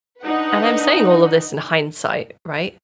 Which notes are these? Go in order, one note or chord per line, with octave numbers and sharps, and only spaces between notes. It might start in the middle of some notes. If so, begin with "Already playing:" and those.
D4 D#4 B4 F#5